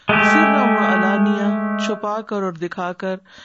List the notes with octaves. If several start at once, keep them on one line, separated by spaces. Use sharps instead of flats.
G#3 A3 G4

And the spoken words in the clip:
سر ام و الانیا چھپا کر اور دکھا کر